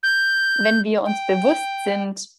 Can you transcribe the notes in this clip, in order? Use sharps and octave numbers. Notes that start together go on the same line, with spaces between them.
G6
G5